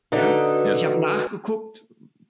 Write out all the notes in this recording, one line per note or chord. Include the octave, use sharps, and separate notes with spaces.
D3 D#4 F#4 B4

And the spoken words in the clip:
Ja? ja. Ich habe nachgeguckt,